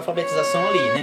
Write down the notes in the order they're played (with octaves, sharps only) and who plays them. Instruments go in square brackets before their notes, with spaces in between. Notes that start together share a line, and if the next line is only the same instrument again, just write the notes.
[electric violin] C#5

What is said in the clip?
alfabetização ali, né?